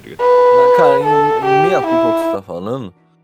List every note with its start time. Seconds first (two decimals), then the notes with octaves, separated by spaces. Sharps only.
0.21 B4
1.04 A4
1.45 G4
1.87 E4